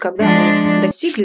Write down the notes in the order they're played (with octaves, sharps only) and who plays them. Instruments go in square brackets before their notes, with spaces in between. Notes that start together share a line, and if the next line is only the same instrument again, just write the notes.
[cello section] F3 G#3 D4